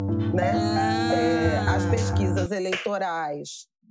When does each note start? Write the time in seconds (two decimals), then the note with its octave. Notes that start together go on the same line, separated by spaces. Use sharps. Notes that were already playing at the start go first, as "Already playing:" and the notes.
Already playing: G2
0.08 A2
0.31 E3
0.42 F5
0.53 A2
0.76 E3 G5
0.98 E3
1.10 F5
1.22 E3
1.44 G2
1.67 G2
1.89 G2
2.13 G2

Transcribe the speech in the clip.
né? Ah. É, as pesquisas eleitorais